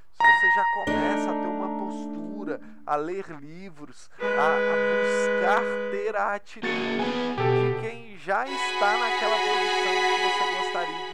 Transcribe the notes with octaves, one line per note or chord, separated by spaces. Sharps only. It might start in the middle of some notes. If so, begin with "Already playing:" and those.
A#5 A#6
A3 D4 D#4
G#3 B4
A#3 F#4 G#4 A6 C#7
B3 G#4 B4 G#5
B2 G4 A4
F#4 G#4 G#5 B5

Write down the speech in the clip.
se você já começa a ter uma postura, a ler livros, a, a buscar ter a atitude de quem já está naquela posição que você gostaria de